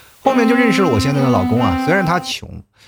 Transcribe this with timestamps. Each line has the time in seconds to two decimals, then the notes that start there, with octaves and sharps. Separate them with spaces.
0.25 C4
1.14 B3
1.59 C4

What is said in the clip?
后面就认识了我现在的老公啊，虽然他穷，